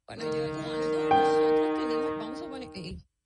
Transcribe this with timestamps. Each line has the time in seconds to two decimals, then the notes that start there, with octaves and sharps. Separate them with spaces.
0.19 D#3
1.11 G5